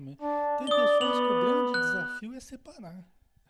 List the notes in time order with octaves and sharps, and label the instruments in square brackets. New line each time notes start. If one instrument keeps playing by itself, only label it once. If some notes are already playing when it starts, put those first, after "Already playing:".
[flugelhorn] D4
[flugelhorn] D5 [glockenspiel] D#6 G7
[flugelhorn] B3 [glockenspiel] F7 F#7
[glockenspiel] F#6